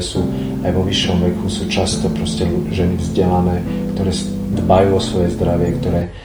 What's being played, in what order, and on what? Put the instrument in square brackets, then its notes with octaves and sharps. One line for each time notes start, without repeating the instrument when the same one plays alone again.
[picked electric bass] D2 C3 G3
G2 F3 A3
E2 D3 F3 A3
E2 C3 F3 A3
G2 E3 B3
B2 A3 D4
D2 C3 E3 B3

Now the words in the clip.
sú aj vo vyššom veku, sú často proste ženy vzdelané, ktoré dbajú o svoje zdravie, ktoré